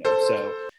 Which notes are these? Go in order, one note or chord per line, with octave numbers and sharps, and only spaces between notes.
A4 C5